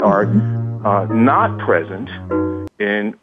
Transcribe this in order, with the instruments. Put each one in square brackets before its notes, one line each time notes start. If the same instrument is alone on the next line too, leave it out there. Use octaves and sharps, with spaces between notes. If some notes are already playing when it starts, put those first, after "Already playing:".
Already playing: [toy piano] D4 F#4 A#4
[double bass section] A#2
A2
[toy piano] E4 A4 D5
[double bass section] G#2
F#2
[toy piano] D#4 F#4 B4 D5